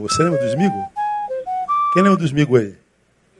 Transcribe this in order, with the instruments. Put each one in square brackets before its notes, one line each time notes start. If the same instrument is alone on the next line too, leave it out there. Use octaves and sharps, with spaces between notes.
[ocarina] E6
C#5
G5
G#5
C5
F#5
D6